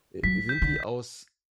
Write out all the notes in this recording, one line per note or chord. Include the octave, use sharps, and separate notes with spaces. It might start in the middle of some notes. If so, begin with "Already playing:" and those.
F#3 B6
G6
D3